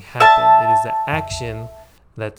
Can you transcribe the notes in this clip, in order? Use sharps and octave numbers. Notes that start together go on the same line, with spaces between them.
E5 A5